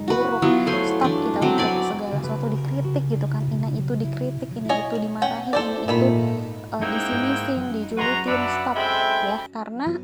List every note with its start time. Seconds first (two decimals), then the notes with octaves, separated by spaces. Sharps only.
0.08 F#4 B4
0.42 F#3 B3 E4 F4
0.67 A3 C5 G#5 C6
1.02 D4 B4
1.42 F#3 C4
1.58 D5 G#5 B5
2.12 C2 C#3
4.69 C#5 D#5 G#5
5.22 C#4 F#5 G5
5.53 A4 C5 D5
5.88 A#2 D#3 A3 B5
6.82 A#3 C4 D#4 E4 F#5 G5
7.97 F#2 G#3 F#4 B4 A#5 C6
8.27 F#3 D4 B4 D5 E5 F#5
8.76 G#3 C4 A4 E5 G5 B5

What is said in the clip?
buruk stop kita untuk segala sesuatu dikritik gitu kan. Ini itu dikritik ini itu dimarahin ini itu uh, disinisin dijulitin stop ya. Karena